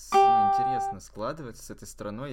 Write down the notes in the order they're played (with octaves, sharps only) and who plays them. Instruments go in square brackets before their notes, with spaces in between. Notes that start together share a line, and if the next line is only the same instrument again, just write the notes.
[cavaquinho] G4 D6